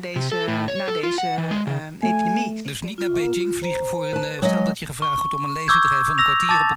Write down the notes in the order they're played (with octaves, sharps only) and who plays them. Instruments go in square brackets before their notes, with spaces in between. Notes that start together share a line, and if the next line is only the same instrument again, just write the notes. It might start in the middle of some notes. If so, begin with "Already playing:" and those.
[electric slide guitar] C3
A4
A2
C#5
A4
F4
F#5
E3
G#3
C#3
[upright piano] A3 [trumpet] G#5
[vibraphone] F4
C5 A#5
[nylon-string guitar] B4 A5
[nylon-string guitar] F#3 D#5 [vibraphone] G#3
[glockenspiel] C#6
C#6 D6 E6 G6 G#6
E6 A#6 F7
A5 D6 A6